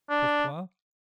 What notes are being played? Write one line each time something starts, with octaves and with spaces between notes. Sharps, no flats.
D4